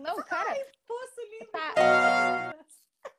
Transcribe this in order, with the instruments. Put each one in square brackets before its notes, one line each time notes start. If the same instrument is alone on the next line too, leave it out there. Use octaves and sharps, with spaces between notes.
[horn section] B2 F#3 F5 [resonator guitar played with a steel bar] D#5 F#5